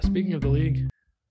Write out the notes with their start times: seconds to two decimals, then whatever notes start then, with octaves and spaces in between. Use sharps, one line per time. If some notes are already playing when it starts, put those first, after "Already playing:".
0.04 G3
0.42 C2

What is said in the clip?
speaking of the league,